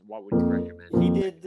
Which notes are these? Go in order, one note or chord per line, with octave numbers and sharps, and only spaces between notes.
F2 F3 A#3
F2 F3 A#3